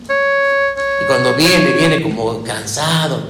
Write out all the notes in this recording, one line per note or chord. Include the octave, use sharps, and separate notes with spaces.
C#5
C#5
C#5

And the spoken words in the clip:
Y cuando viene, viene como cansado.